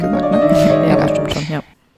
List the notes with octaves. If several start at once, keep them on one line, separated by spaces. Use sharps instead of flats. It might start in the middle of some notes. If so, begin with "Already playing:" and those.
Already playing: D3 F#3 D#5 F5
F#3 C#5
D5
D#5
D#3 D5 E5
G#2 C#5 D#5
C#5
F#3 D5